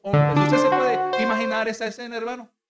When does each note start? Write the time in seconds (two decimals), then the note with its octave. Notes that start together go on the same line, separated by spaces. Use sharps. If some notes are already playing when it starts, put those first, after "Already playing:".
0.13 D3
0.36 D4
0.53 C5
0.72 F#4
1.13 C5